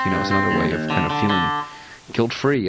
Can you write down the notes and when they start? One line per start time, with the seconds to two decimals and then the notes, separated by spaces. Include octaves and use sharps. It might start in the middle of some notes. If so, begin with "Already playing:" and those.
Already playing: C4
0.12 G2
0.31 C4
0.51 D#2
0.71 D#2
0.90 D3
1.10 D3
1.30 D3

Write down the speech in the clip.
You know, it's another way of kind of feeling guilt free